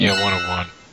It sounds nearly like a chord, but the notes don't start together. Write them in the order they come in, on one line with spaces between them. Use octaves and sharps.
C7 F#6 E7 E6 A#6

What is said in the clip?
Yeah, one of one.